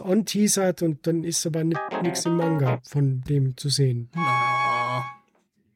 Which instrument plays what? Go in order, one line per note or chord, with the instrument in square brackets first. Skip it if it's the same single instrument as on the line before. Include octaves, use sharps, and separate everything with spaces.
[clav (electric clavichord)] G4 D#5 G#5
F#3 A3 C4 D#4 G#4
C3 F3 F#3
D#4
C#4 A#4
E3 F#3 G#3 A3 D#4 F4
[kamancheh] G#5 C#6